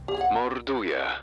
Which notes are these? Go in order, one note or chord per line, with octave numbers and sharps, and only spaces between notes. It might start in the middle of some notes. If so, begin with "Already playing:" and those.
G4
G#4
F#5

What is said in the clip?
Morduję,